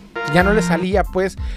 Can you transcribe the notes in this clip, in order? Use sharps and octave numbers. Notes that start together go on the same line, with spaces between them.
F4 A#4
F3
A#4